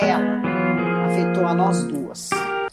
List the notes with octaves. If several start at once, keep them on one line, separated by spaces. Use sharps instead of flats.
G#3 B3
E3 F#3 B3 F4
F3 A#3 G#4
G4 A#4